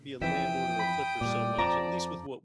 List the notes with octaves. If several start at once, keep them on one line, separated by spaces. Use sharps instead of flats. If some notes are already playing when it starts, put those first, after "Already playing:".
F2 E3 E5 G5 D#6
B5
A#2 G3 D5
F2 F3 A5 A#5 D6